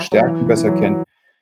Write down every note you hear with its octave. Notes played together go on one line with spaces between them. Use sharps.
F#3
E3
E3
E3
F#3
F#3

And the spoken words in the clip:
Stärken besser kenne.